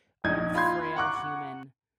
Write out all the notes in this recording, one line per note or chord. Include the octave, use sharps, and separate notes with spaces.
A#1 D#4 G#6
F4 B5 C6 G#6
F#5 A#5 C#6 D6 F#6